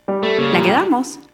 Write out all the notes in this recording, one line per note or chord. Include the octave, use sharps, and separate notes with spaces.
G3
A3 A4
C#3 A#3
A#2 G3
G4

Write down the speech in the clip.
¿La quedamos?